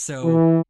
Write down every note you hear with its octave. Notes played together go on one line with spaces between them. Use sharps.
E3